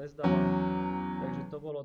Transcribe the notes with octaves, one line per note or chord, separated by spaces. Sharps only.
E2 F#3 C#4